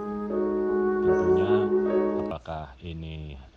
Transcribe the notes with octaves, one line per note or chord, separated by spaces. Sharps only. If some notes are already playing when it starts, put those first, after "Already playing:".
Already playing: G#3 D#4 G#4
D#4 F#4 A4 C#5
G#3
D#4 A4 C#5
G#3
D#4 A4 C#5